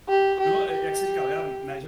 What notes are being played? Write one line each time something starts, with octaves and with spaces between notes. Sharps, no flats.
G4
G4
G4